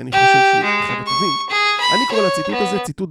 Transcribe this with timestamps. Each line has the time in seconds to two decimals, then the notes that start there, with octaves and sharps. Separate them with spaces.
0.12 G4
0.64 G#3
1.06 C#6
1.50 G#4
1.80 B5
2.12 C#5
2.51 B3